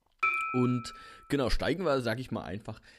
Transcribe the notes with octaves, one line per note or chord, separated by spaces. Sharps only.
E6 D7 D#7